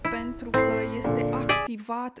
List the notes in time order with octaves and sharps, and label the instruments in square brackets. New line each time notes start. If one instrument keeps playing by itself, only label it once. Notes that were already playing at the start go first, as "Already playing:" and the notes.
[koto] E4
[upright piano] A2 C7 [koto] C4
[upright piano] A#2 D3
[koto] G#4 D5 E5